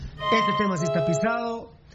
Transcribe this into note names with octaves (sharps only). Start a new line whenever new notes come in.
D#5 C6
G#4 E5